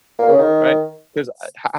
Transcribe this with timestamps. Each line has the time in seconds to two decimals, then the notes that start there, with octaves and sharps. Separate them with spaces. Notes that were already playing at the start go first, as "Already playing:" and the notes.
0.19 A#3
0.28 C#3
0.38 D#3